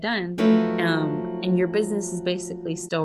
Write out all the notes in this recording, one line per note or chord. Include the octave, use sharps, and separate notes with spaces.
F3 F#3 A3 D#4 B4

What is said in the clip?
done um, and your business is basically still